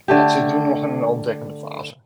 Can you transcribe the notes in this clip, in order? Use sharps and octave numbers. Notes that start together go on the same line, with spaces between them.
D3 A3 G4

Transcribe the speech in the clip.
Maar dat zit nu nog in een ontdekkende fase.